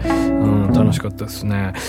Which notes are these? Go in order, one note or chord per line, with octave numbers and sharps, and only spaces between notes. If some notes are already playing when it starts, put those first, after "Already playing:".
Already playing: A#1
C#4
E2 B2